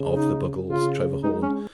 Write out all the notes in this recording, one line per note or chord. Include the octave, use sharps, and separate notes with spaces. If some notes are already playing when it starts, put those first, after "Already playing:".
Already playing: C#3
D#4
C#3 F4
G#3 D#4
C#4